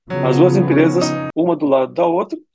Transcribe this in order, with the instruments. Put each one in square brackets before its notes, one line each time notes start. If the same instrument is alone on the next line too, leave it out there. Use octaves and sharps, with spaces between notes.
[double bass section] C#3 F3 B3 [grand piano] F#3
[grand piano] C#4
D#4